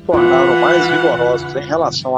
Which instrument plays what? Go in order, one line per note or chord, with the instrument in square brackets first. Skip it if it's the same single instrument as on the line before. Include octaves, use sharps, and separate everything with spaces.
[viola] E3 F#5 [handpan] F4